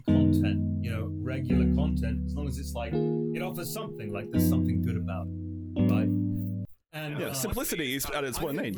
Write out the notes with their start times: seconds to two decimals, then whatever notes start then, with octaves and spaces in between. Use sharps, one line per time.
0.08 F#2 D#3 G#3 B3 D#4
1.50 D2 D3 F#3 B3
2.92 D#3 A#3 F4 G#4
4.34 F#2 F3 B3 D#4
5.76 G#2 F#3 B3 D4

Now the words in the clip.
content, you know, regular content, as long as it's like it offers something, like there's something good about it, right? And Yeah, uh, simplicity is at its I what it means.